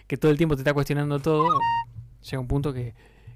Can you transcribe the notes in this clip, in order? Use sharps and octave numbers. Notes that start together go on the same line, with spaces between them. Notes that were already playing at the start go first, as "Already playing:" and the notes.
C6
B5
D#6
C#6
A#5